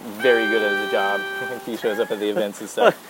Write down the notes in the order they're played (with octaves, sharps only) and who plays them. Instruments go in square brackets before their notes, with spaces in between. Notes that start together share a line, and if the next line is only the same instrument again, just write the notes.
[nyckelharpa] G4 G5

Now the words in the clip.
very good at his job. he shows up at the events and stuff.